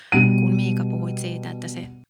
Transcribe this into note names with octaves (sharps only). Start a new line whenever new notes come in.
B2 G3 D#7